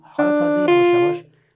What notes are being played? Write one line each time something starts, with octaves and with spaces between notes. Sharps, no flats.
D4
F4